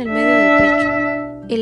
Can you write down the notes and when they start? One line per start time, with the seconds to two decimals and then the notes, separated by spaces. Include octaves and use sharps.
0.10 D4 E5